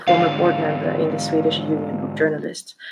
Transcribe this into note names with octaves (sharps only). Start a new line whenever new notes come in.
G#2 D3 F5